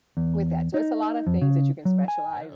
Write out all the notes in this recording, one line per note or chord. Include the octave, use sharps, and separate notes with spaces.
E2
D#4
F2
C#3
F#3
G#5